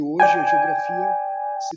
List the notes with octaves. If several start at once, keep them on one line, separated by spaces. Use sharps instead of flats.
D5 G5 G#5